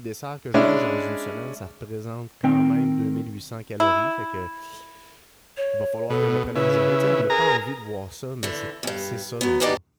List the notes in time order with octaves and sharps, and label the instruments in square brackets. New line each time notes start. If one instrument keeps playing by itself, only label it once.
[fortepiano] G#3 C#4 D4 E4 D5
[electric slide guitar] D#3 C4 G5
[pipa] E4
[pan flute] C#5
[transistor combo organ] B2 [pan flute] A4
[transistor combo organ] C#3 E4 [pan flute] B4
[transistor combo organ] G#4 A#4 A#5
[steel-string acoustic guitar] D3 E3
E2 G2
F#3 B3
E2 B3 D4 D#4 G4 D5